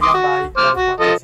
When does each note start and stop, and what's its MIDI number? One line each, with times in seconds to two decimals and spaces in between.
0.02 0.12 84
0.02 0.12 86
0.02 0.12 87
0.14 0.43 66
0.57 0.70 72
0.57 0.70 86
0.57 0.70 89
0.76 0.91 66
1.00 1.13 53
1.00 1.13 69
1.00 1.13 75